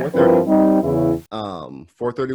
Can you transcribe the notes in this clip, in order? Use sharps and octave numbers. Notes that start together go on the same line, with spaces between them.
G2 F3 C4 E4 A#4 B4
G3 C4 D#4
E2 C#3 E4